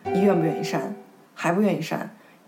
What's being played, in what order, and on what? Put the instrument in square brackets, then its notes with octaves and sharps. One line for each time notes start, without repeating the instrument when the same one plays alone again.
[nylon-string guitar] B3 G4 F5 G5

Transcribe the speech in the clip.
你愿不愿意删？还不愿意删？